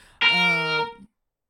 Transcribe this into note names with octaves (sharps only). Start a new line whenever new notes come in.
A#4